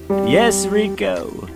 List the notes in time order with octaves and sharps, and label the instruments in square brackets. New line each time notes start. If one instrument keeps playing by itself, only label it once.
[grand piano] G3